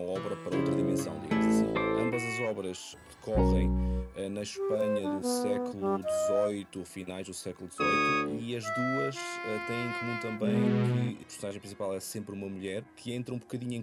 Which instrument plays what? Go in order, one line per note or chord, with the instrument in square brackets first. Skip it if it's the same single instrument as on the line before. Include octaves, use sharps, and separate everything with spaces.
[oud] E3
[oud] F2 F3 E4 [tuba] C#3
[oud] G2
[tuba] A1 [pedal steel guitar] A3 [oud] E4 G#4 D5
[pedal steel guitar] A4 C5 D6
F#4
[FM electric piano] B1 F#3 C#4 A#4
[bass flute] G4
C5
D4
B3
G3
D#5
[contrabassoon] D2 [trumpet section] C#5 D#6
[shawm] E5
F4
[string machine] B2 [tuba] G#3